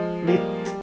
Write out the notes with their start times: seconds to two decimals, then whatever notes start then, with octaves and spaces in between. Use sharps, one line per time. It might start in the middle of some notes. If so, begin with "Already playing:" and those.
Already playing: F3 G#3
0.27 G3 A#3
0.66 G3